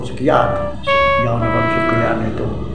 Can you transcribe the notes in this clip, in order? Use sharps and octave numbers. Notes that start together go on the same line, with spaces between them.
D5
C#5
E4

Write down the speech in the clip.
sekian yang dihukum sekian itu